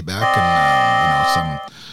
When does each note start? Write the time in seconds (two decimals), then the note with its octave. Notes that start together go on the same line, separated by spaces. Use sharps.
0.21 C4 D5 D#5 C6